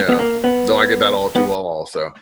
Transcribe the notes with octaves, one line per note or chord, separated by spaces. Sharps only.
B3
A#3
B3
B3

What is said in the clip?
Yeah. No, I get that all too well also.